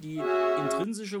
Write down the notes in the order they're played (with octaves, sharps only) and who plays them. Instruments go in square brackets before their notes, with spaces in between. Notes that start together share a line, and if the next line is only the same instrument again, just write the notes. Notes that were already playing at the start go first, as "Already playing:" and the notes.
[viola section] C#4 F#4 G#4 E5